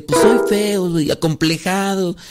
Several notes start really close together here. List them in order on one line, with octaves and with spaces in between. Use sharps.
B4 E4 A#4 G4 G#4